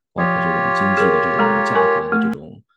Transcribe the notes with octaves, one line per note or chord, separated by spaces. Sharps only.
F3 F4 G4 C#5
G#4 A#4
G#3 A4 A#5
A#4 G#5 C#6
A3